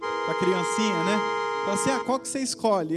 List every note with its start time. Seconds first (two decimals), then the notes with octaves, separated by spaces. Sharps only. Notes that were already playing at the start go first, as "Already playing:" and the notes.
0.02 G#4 A#4 C6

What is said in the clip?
Para criancinha, né? Fala assim: ah, qual que você escolhe?